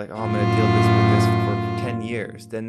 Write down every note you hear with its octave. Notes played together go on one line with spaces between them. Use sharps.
F#2 A2 F4